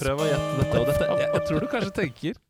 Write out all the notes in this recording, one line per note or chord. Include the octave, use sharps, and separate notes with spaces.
D#3 G#3 C5 D5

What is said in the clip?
prøv å gjette dette. Og dette jeg, jeg tror du kanskje tenker